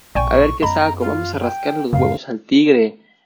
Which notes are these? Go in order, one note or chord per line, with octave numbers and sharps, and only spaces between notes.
A#1 B2 D5 G5 G#5 C#6
F#2 B3 D#5 A#5 B5
F4
G5
F#2 A2 C#3 F5